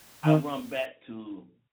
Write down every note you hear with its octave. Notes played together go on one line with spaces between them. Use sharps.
D#3